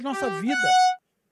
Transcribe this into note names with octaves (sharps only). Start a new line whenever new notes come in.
G4
F#5